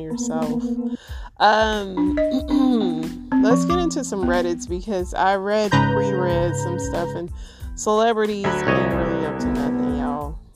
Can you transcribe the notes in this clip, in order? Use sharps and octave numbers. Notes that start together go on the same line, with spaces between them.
A#3 B3
D4
D#5
D4
B3
C4
F3
D6
B3
G#2 C#3 B4 A#5 G6
D2 F#3 B5
C2 C#5 D#5
B3